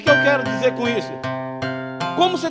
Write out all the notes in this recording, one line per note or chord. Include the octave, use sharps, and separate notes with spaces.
C3 G5
C3
C3
C3
C3 F5
F3 F5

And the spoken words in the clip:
que eu quero dizer com isso? Como você